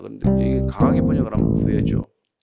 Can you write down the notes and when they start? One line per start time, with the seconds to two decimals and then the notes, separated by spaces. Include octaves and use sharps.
0.24 C2 G3
0.80 G1 E2 A#3 C4
1.35 D#1 A1